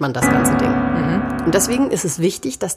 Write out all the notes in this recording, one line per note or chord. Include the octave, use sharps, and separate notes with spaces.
G#1 D2 B3 C#4 G#5 B6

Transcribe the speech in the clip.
man das ganze Ding. Mhm. Und deswegen ist es wichtig, dass